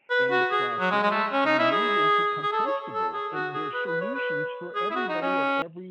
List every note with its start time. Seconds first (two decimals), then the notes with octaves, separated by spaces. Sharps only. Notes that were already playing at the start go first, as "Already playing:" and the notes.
0.10 B4
0.31 F#4
0.51 G#4
0.80 F#3
0.91 G#3
1.03 G#3
1.11 A3
1.32 C#4
1.46 D#4
1.59 E4
1.72 G#4
2.43 G#4
2.52 A4
2.66 C#5
2.93 A4
3.13 G#4
3.34 F#4
3.54 G#4
3.74 B4
3.87 B4
4.01 C#5
4.15 B4
4.75 G#4
4.91 E4
4.95 F#4
5.09 D#4
5.22 C#4